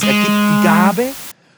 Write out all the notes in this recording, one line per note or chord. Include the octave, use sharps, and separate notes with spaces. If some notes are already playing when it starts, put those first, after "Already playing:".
G#3